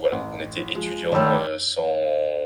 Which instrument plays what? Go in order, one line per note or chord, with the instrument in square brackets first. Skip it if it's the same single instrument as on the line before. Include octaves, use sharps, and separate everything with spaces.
[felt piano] A1
F3 G#3
[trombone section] D3 G3 [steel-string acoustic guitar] D#3 A3 [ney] C#5 [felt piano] D5 A5 E6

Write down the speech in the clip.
voilà donc on était étudiants sans